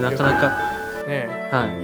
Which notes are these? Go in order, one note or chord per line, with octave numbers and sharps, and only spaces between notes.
G#5 F#6 G6